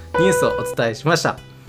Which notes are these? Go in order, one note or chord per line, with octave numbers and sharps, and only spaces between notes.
B4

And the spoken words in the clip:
ニュースをお伝えしました